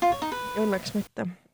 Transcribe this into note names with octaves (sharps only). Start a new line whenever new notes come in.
F4
C#5
D#4
B4